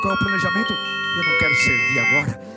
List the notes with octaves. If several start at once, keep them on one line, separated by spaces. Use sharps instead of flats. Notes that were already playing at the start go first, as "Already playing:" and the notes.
Already playing: C#6
F6
A#6
A#6
G7
E7
G7
C#7
C7
E7
E7
C7